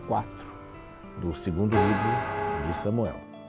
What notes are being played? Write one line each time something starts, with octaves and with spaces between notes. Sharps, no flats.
G1 C2 G#4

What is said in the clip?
4 do segundo livro de Samuel.